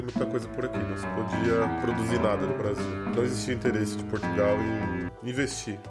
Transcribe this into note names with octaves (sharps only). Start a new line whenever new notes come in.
A2
G2
F#2
F2
E2
F2
F#2
G2
C#3
C3
G2
G#2
G#2
F2
F2